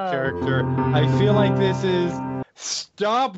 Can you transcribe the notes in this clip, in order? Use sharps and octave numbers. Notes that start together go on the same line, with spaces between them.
F2
C3
C3
C3
C3
C3
G3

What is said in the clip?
Um, character. I feel like this is stop